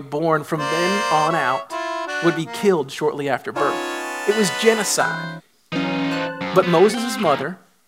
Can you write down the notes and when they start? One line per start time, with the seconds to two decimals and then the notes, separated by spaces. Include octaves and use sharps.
0.57 A#3 C5 D5
1.29 C#5 E5
1.71 E4 F4
2.07 D4 F#4
2.45 A#3
3.56 B3 C#4 D#4 F4 C#5 A5
4.30 B4
4.99 E3 C5 B5 F#6
5.73 E3 F#3 C#4 D#4 F4
6.11 C5 A5 F#6
6.41 F#2
6.63 G3 B3
6.95 C4 G5
7.26 F3 A#3